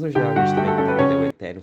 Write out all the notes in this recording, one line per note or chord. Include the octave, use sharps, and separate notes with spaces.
D3 G4 G5
G2 F#4 F#5
A3 G4 G5
A4
C#4 A4
B4
C#3 C#4 C#5